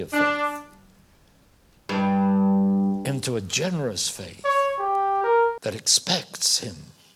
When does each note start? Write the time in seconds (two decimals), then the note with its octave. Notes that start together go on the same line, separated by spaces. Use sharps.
0.13 D4
1.89 G2
4.44 C#5
4.78 G4
5.24 A#4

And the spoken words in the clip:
of faith into a generous faith that expects him